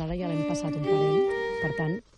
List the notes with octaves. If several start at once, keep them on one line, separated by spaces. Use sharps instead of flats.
D4
G4
A#4